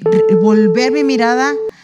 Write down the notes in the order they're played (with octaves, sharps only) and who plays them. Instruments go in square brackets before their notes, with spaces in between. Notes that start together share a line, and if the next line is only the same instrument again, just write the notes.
[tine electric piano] A4